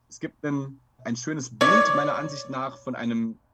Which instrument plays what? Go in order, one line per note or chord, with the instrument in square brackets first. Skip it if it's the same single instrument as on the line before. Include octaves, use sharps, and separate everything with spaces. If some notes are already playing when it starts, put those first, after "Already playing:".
[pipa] C#5 D5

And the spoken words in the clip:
Es gibt ein, ein schönes Bild meiner Ansicht nach von einem